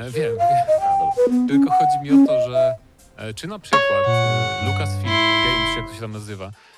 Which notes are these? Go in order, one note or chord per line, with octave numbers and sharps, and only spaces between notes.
A#4
F5
D#5
G5
B4
B3
C#4
F#5
C#4
D#5
E5
C#5
A#2 F#5
G2
E4 C6
F1